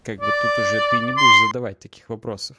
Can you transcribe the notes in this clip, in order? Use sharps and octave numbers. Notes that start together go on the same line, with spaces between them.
D5
C6